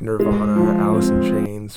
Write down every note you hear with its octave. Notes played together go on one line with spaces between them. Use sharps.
G#3
F3
C4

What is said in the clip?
Nirvana, Alice in Chains,